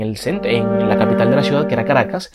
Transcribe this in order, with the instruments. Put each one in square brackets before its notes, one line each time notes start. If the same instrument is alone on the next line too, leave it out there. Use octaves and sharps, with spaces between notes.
[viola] G3 A#3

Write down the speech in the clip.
el en la capital de la ciudad, que era Caracas.